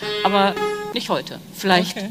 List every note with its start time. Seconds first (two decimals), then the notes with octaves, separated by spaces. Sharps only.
0.02 G#3
0.56 G#4